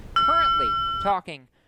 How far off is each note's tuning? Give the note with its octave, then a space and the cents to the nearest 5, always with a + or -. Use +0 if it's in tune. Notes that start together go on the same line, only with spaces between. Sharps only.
E6 +45